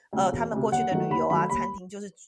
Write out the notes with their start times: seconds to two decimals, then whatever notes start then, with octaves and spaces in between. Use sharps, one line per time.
0.13 D2 C3
0.32 E1
0.51 D2 C3
0.72 D#2 F#5
0.92 D#3 F#3 A3
1.10 D#2 B5
1.30 D#3 F#3 A3 B5
1.50 D#2 B5